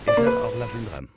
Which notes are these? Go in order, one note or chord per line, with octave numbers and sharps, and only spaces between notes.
D5
A#3
B4